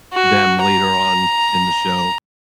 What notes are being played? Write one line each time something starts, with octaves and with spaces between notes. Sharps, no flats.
F#4
A#5